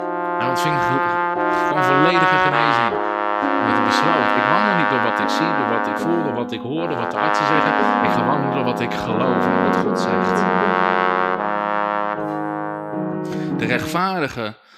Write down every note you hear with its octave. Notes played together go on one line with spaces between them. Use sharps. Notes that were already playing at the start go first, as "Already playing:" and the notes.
Already playing: F3 D#4 F#4
F3 D#4 F#4
F#3
F#3
A#2
G#2 F4 G#4
C#4 F4
B3 D#4
A#3 C#4
G#2 G#3 B3
F2
G#2
A#3 C#4
G#3 B3
F3 G#3
F#2 D#3 F#3
B3 D#4
A#3 C#4
F3 G#3
F#2 F3 G#3
F#3 A#3
A#3
F3 G#3
F3 G#3
G#2
G#2 D#3
D#3 F#3
D#3 F#3
D#3 F#3
C#3 F3
D#3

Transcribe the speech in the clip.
Hij ontving gewoon volledige genezing. Omdat hij besloot, ik wandel niet door wat ik zie, door wat ik voel, door wat ik hoor, door wat de artsen zeggen. Ik ga wandelen door wat ik geloof en door wat God zegt. De rechtvaardige